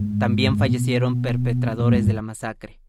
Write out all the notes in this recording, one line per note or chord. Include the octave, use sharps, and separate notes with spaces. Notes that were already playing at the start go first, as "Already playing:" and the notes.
Already playing: G#2
G#2
A#2
B2
A#2
G#2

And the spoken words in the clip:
También fallecieron perpetradores de la masacre.